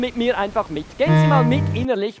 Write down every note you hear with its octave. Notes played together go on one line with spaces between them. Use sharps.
D#3
G2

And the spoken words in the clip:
mit mir einfach mit. Gehen Sie mal mit innerlich